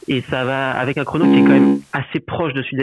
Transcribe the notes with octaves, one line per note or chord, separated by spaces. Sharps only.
C#2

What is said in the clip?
Et ça va, avec un chrono qui est quand même assez proche de celui de